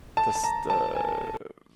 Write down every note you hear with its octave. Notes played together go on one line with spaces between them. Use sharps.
A5
A5
A#5
A5
G#5